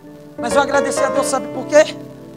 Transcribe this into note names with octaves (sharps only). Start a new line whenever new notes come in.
A#4 C#5
A#4 C#5
C5 D#5